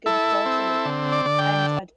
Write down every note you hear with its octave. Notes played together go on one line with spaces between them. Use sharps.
E4 A4
C4
D3
D5
D3
G5